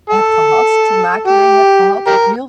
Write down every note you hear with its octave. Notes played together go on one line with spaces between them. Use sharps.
A4
G4
G4 A#4